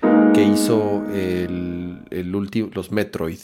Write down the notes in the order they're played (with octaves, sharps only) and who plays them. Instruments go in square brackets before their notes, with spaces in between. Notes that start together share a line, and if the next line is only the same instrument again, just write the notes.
[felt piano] G#3 A#3 B3 D#4 A#4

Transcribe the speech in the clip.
que hizo el, el último, los Metroid?